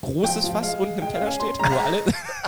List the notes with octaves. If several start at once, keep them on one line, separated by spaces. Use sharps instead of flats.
F3 G5
F3
G#3 F5
G#3
G#3 G5
F5
C#4
G#5
C#4 C6
G#3 A#5
G#3 A#5